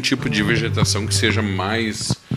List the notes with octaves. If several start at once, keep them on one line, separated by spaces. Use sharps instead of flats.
D3
G2